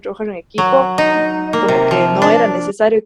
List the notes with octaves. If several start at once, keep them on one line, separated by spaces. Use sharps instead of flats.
F#3
D#4
A#3
C3
F3
D4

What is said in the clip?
trabajar en equipo, como que no era necesario